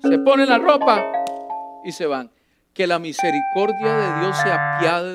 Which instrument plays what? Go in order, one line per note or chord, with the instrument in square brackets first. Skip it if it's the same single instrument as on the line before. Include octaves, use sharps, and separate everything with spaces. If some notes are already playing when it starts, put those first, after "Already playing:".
[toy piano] C#4 A4 B4 C#5
E4 G#4 A#4 C5 A#5 D6
D#5 A5 C6
G#4 C#5 E5 A#5 D#6
F5
A5
[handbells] G5
[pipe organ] D3
[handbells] F5 A6